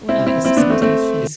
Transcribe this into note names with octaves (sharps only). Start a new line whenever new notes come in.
C4 E4
C4 E4
C4 E4
B3 D4
A3 C4
A3 C4